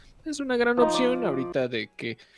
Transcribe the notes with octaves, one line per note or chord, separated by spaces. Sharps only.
F3 D#4
D5